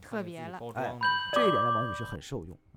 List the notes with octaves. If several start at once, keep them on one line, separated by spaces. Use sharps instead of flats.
B5 G6 F#7
D5 D6